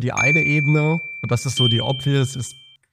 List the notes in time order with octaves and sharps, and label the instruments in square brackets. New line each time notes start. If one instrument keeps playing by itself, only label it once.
[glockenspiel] D7
G7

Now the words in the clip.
Die eine Ebene, das ist so die obvious, ist,